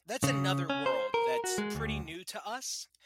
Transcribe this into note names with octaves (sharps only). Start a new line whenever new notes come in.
C#3
C#4
C5
A#4
F#4
G#3
D2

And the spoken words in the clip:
That's another world that's pretty new to us.